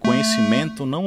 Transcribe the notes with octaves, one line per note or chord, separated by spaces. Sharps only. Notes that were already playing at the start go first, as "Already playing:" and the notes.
A3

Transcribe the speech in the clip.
conhecimento não